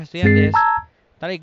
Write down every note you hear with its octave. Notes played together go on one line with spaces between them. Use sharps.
G2 G#3 C4 G#4 A6 C7
A5 A#5 E6 G#6